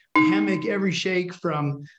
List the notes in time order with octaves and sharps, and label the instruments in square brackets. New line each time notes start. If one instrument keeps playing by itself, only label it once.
[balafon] D#4